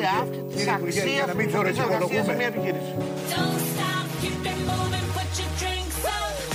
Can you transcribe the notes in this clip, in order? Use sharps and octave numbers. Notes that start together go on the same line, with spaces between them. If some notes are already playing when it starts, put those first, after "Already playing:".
C#3 F#3 C#4
C#3 F#3 C#4
C#3 E3 G#3
C#3 E3 G#3
D3 G#3 D4
D3 G#3 D4
D3 F#3 C#4
D3 F#3 C#4
C#3 E3 B3 E4
C#3 E3 B3 E4
E2 D3 F#3
E2 D3 F#3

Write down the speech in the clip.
Υπουργέ, αύξηση της κύριε Υπουργέ, αξίας για να μην θεωρητικολογούμε. σε μια επιχείρηση. Don't stop, keep it moving, put your drinks up.